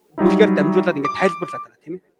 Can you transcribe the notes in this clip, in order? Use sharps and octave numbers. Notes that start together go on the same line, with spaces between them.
F#3 G3 D#4 E4
D6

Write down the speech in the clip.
бүлгээр дамжуулаад ингээд тайлбарлаад байгаа тийм